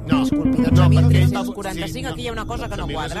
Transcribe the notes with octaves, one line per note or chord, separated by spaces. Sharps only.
C4
D4
C4
B3
C4
F#2 D3 B3